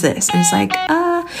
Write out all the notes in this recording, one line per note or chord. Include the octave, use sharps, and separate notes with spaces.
G#4
F#4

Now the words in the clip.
this. And it's like, uh,